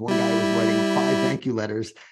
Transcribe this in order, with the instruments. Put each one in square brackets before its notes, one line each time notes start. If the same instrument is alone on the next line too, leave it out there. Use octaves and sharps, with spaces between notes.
[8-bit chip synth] G3 E4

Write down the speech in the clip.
One guy was writing five thank you letters